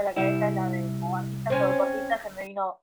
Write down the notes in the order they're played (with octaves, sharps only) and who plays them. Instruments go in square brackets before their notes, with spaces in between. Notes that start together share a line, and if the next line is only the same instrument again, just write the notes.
[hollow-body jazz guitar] C2 G3 E4
[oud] C4 C#4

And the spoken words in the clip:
a la cabeza es la de, o artistas o deportistas, se me vino